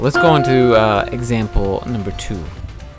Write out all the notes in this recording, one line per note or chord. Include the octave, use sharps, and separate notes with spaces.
F4 F6